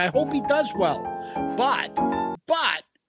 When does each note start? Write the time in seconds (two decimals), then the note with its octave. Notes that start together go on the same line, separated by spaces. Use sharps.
0.13 D#3 G#3 C#4 F#5
0.28 G#5
0.44 G#5
0.74 F3 A3 C4 A5
0.90 A5
1.05 G5
1.35 E3 G#3 C#4 G5
1.97 F#3 A#3 C#4 E4 G#5
2.12 A5